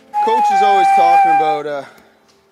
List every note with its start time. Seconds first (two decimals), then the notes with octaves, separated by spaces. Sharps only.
0.14 G#5
0.26 A5
0.39 G#5
0.51 G5